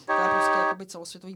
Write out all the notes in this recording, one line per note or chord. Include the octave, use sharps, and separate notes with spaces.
D#4 G4 C#5